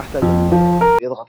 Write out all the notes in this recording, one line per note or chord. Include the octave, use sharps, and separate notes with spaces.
F2
F3
A#4